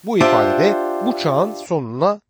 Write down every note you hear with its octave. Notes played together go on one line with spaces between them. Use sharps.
D4 F4 G4 C5 E5 F#5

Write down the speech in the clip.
Bu ifadede bu çağın sonuna